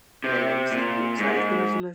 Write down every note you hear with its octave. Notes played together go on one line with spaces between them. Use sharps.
C3
A#2
G#2